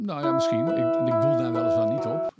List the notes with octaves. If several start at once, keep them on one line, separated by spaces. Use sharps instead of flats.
E4
B4 E5
E4
B4 E5
F#3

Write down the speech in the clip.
Nou ja, misschien. Ik, ik doel daar weliswaar niet op.